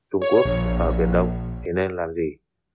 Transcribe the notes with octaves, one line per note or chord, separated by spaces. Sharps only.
C#5
A#1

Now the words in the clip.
Trung Quốc ở Biển Đông thì nên làm gì